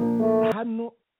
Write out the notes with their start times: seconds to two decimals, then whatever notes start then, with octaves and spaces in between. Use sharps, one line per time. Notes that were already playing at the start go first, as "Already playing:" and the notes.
Already playing: A#2 F3 A#3 D4
0.20 A3